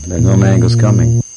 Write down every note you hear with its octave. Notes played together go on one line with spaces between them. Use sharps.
A#2